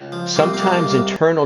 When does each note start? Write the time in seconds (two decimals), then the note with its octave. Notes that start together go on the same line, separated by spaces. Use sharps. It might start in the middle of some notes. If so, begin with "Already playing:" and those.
Already playing: C#2
0.12 F3
0.36 C2 A#3 C4
0.54 A#3 C4
0.60 G#3
0.72 A#3
0.84 C2
0.90 A#3